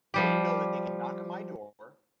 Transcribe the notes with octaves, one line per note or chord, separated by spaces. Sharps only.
F3 G3 G4